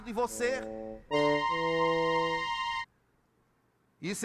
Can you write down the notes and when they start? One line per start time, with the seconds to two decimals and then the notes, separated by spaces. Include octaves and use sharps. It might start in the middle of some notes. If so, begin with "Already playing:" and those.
0.26 A2
1.11 D3 A#5 C6
1.51 E3